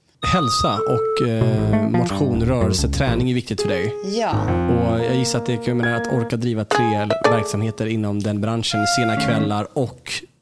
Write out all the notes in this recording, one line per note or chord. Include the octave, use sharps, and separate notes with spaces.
D#6
A4
B2
A1
A3
F3
G2
D#1
F#2
C#2
A1
G#4
G#1
F2
A#3
G#6
A#3
G#3 G#4
E5
A3 G#4 D5
F5
D#3 A3 C#4